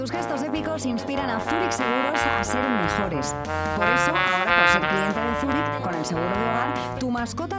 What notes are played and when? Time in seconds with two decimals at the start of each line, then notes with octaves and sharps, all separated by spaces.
0.12 A#2
0.46 G#2
0.79 F#2
1.12 F#2
1.46 A#2
1.78 B2
2.12 A#2
2.46 G#2
3.12 D3
3.46 D#3
3.79 F3
4.13 F#3
4.47 F3
4.80 D#3
5.13 D3
5.47 D3
5.81 B2
6.14 B2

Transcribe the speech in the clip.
Tus gestos épicos inspiran a Zurich Seguros a ser mejores. Por eso, ahora por ser cliente de Zurich, con el seguro de hogar, tu mascota